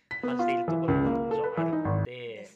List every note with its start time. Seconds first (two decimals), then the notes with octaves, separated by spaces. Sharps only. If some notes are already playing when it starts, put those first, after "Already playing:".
0.11 B6
0.23 B3
0.39 F4
0.68 E3
0.88 C#2
1.06 A#3
1.31 A4
1.44 B4
1.57 E3
1.73 D#4
1.85 G#1